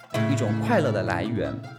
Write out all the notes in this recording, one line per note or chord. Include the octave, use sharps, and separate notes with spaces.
A2 C#3 E4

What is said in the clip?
一种快乐的来源。